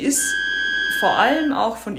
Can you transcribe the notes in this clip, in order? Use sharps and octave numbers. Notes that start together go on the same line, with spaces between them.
G6 G#6